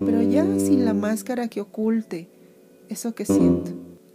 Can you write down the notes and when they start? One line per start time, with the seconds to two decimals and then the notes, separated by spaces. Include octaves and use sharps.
0.01 G2
3.29 G2
3.39 F2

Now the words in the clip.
pero ya sin la máscara que oculte eso que siento,